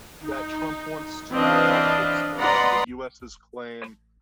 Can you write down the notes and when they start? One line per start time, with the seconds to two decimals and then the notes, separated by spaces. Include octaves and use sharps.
0.24 D#4
1.32 E3 C4 D4 B4 D#5 F5
2.39 B4 D5 D#5 F#5 A#5 C6